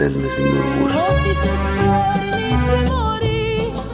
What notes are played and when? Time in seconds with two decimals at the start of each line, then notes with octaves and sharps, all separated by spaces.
0.13 C5
0.49 C#4
0.85 C#5
1.31 G3
1.99 G5
2.40 B3